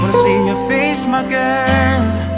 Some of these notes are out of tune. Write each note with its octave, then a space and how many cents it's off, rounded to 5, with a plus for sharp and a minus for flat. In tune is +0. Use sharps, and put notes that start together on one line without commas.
B4 -40